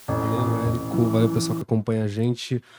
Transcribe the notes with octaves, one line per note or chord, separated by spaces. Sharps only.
A1
A1
A1
E3
E3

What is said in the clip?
valeu, Érico, valeu pessoal que acompanha a gente.